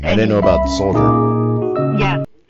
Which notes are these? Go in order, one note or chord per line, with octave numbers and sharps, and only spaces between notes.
C2 E5 B5
C#4
A#2 A#3 D#4 G#4 D#5 D6
F#4
C#3 C#4 D#5 E6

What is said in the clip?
I didn't know about the soldier. Yes.